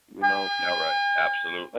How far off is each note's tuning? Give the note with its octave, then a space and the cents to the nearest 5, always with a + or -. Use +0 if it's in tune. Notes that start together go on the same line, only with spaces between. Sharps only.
G#5 -45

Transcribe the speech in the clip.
You know, All right, absolutely.